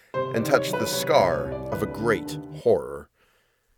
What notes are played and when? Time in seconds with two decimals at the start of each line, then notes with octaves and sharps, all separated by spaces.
0.14 C3 C5
0.34 D5
0.41 D#3
0.54 C#5
0.67 F#3
0.73 B4
0.92 C3 C#5
1.12 C#5
1.19 C2
1.33 C#5
1.45 C2
1.52 D5
1.72 D3 B4
1.98 D3
2.24 D#2